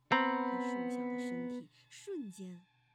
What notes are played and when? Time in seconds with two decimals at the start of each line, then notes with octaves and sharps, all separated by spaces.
0.12 B3 C4 A#5 B5